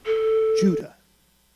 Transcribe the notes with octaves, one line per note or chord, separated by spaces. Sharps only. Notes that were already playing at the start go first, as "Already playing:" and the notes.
A4